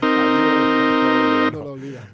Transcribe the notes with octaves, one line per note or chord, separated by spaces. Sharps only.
C4 D#4 A#4